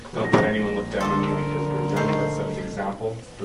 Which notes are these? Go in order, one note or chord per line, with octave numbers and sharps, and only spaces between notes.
A#1 A#6
D3 A4 A#4 D5 D#5 C6
D#3 A3 A4 C5 D#5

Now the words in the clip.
Don't let anyone look down on you because you're young, but set an example for